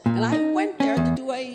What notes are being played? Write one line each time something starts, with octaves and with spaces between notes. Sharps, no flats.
A#2
D#4
C#4
E2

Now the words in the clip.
And I went there to do a